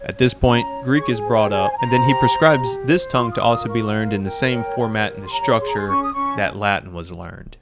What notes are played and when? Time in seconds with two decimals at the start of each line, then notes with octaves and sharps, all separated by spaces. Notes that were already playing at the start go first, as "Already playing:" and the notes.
Already playing: C#5
0.15 C#4
0.41 C#4 A#5
0.69 C#5
0.96 G#4 C#6
1.15 G#5
1.24 C5
1.32 G5
1.51 C5 G#5
1.72 G#5
1.78 C5 A#5
2.06 G4
2.33 C5
2.60 G4
2.87 C5
3.14 F4 C6
3.32 D#6
3.42 A#4
3.50 D#6
3.68 F4 C#6
3.96 A#4 F5
4.23 A#4 G5
4.50 C#5 G5
4.78 A#4
5.05 G4
5.23 C6
5.32 C#5 A#5
5.60 G#4 C6
5.68 A#5
5.77 C6
5.87 C#4 C#6
6.03 D#6
6.14 C#4 C#6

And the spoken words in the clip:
At this point, Greek is brought up, and then he prescribes this tongue to also be learned in the same format and the structure that Latin was learned.